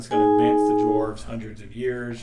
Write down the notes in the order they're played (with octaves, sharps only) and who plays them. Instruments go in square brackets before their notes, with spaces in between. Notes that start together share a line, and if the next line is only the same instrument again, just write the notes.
[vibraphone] D#4 G#4 G#5